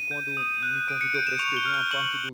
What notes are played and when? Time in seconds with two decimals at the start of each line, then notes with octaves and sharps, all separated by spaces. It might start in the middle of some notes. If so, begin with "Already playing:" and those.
Already playing: D#7
0.11 G6
0.37 D#6
0.63 F#6
0.88 D#6 D7
1.01 C#7
1.15 G6 D7
1.27 E7
1.39 C#6 F7
1.57 G7
1.66 F6
1.74 G7
1.91 C#6 F#7